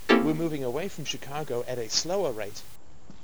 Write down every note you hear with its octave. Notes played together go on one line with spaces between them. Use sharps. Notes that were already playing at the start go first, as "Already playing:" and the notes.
A#3 C4 C#4 E4 G4 A4